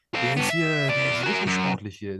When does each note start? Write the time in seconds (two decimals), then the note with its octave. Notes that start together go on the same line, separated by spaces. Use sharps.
0.14 A4 F5
0.37 G2 B3
0.50 E5
0.89 E2 D5
1.23 F#4 A#4
1.46 F#2